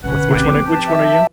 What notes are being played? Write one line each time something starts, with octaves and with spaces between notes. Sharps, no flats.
B2 D3 C#4 B4 F#5
F3 C4 G4
G4 B4 A5
E5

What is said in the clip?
What's my Which one? Are, which one are you?